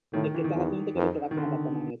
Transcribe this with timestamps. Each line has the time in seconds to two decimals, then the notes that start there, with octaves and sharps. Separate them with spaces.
0.13 A2 D#3
0.23 D#3
0.34 E3
0.44 D#3
0.55 E2
0.96 F2
1.31 D#3
1.37 D3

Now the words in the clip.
Es que estás haciendo que el otro gaste una carta más